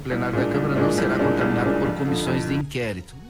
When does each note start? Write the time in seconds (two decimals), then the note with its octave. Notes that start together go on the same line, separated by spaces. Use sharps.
0.12 C2
0.33 A#2 G#3 D4
0.54 C2
0.76 A#2 G#3 D4
0.98 C2
1.19 A#2 G#3 D4
1.41 C2
1.62 A#2 G#3 D4
1.84 F2
2.06 D3 F3
2.27 F2